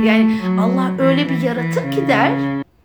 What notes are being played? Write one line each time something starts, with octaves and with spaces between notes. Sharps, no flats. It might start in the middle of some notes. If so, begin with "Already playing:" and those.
Already playing: A3
F#3
E3
E3
E3
C#3